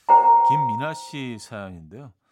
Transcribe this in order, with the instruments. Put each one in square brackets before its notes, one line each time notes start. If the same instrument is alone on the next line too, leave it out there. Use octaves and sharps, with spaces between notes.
[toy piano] C5 G5 A#5